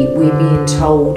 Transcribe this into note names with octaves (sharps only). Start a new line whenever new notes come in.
D3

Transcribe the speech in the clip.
we're being told